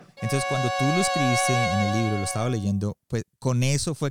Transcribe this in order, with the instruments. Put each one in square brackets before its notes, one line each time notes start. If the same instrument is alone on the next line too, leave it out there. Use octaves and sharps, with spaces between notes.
[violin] C#5 F#5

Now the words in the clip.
Entonces, cuando tú lo escribiste en el libro, lo estaba leyendo, pues con eso fue